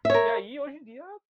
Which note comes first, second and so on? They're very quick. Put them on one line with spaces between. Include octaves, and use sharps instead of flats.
E5 C#5 A#4